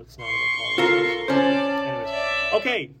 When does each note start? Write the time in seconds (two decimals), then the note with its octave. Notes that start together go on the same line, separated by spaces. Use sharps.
0.21 C6 C#6
0.78 F4 A4 A#4
1.28 C#4 C5 D5 A5
2.06 D5 E5